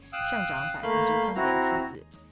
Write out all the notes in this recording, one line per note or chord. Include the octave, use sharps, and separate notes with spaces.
F5 G5 D#6 E6 F#6
A3 A#3 F5 B5 G6
C4 E4 F#4 A#5